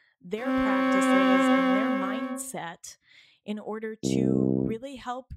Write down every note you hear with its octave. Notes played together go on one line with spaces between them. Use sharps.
C4 C#5
C2